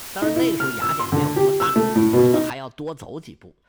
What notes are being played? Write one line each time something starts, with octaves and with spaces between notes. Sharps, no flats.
D#4
E4
F6
E6
C6
D3
G4
E6
A3
A2
B2
D#4